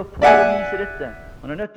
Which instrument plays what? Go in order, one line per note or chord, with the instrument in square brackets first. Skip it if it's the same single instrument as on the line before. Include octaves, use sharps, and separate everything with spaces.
[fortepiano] D5 E5 F#5 G#5